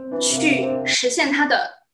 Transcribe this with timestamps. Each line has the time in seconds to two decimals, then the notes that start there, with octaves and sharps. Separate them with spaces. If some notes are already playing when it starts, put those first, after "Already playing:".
Already playing: C4
0.11 E3 D4
0.30 C3
0.37 A#3
0.48 C3
0.61 C4
0.67 D4